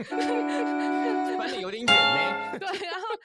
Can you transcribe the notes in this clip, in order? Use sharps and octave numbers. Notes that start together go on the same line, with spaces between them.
D4 E4 F#4
G#2 C#4 F5 A5